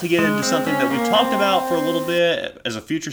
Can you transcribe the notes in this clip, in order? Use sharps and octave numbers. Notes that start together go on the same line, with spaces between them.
G#3
C4
C#4
A#3
C4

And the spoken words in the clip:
to get into something that we've talked about for a little bit as a future